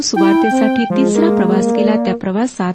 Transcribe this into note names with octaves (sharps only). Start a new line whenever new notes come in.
E4 G5
C4
F3 G#3
A#3
D5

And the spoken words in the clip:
सुवार्तेसाठी तिसरा प्रवास केला त्या प्रवासात